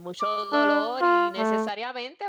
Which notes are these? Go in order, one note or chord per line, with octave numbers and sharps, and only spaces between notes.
D6
D4
F4
A3